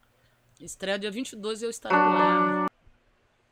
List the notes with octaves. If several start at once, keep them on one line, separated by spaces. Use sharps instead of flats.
F#3 D4
D5